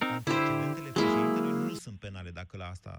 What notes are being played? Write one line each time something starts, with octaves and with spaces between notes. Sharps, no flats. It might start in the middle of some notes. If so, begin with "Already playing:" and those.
C4 D#4 A#4
D3 E4 G4 C5
F#3 G#3 A#3 E4